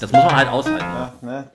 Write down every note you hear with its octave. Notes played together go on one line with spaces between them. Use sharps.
F5
C#3
B2
D#4
F2